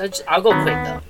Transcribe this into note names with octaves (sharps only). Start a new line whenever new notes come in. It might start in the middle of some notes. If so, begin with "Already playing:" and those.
C#5
D#3 F#3 B3 C4 D#4
B3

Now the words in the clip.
I just, I'll go quick though.